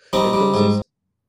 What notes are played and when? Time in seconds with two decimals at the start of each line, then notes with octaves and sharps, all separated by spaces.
0.13 G3 C4 D#4
0.33 G3
0.54 G#2